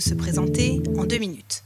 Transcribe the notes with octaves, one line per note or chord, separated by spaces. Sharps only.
E2
D3 A3
E2
D3 A3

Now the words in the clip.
se présenter en deux minutes.